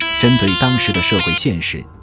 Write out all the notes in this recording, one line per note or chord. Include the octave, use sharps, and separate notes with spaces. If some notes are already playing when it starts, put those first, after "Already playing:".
E4
F4
E4
F4